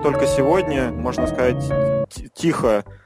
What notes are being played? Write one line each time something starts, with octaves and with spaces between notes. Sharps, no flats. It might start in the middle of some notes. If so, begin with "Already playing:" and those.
Already playing: D#2 C#3 A4
D#2 C#5
E3
D#2
E1
E3 D#5
C#3
A2 C#5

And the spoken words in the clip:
только сегодня, можно сказать, тихо